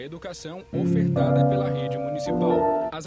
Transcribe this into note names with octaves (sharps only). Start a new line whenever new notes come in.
G#2 C#3 F3
C#3 B3 D5 F5
F3 B3 D4
A#4 E5 A5